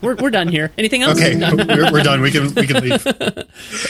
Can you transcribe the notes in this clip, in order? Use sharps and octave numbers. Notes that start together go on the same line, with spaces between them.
D#3 E3 G3 B3 E4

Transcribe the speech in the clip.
We're we're done here. Anything else? Okay, we're, we're done. We can we can leave.